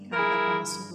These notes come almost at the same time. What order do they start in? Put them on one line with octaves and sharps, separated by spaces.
A#4 E4 G#4